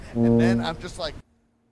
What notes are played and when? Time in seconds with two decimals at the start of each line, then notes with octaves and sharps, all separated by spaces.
0.15 A#2